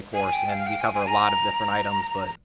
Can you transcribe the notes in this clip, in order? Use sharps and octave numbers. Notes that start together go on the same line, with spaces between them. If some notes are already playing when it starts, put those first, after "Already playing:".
G#5
G5
F5
G5
G#5
G#5
A#5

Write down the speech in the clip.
course and we cover a lot of different items but